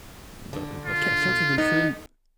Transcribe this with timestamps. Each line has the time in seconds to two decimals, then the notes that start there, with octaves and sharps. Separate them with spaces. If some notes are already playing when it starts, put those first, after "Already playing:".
0.53 D3
0.86 F4
1.58 B3 D#4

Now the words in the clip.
Wa- Was, Ke was kennst du den Film